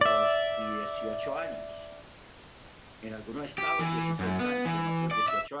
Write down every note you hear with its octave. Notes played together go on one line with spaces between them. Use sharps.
D5 E5
G4
E3
F#2
B3
E3
D5
E5